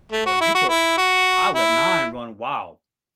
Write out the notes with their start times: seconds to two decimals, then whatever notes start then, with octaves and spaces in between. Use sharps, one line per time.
0.12 A3
0.26 F#4
0.41 E4
0.54 F#4
0.69 E4
0.98 F#4
1.55 E4